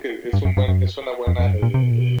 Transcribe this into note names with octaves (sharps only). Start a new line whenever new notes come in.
G2
F#2
G2
F#2
F2
F2
G2
F#2
A#2
C3
B2
A#2
B2